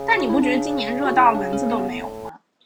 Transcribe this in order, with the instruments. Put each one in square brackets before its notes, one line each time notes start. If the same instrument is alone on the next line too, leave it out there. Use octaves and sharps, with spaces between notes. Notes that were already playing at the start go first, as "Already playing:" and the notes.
Already playing: [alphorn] C#3
[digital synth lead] F#4
E4
[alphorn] C#3 [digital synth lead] D4
[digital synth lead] F#4
E4
D4
C#4
B3
[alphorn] A2